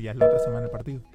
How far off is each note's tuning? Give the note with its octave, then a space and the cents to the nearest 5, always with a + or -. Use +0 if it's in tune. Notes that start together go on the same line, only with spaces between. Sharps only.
B4 -40 D#5 +35